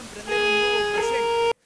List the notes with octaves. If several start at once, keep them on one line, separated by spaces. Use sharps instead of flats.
G#4
A#4